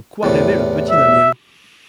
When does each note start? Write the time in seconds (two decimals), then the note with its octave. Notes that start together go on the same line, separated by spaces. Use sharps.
0.23 E2 A2 C3
0.90 E5